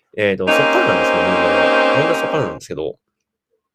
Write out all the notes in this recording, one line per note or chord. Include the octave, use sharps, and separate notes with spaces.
A#3 C4 C#4 D#4 G4 C5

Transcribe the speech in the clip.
えっ、と、そっからなんですけど、問題は。問題はそっからなんですけど、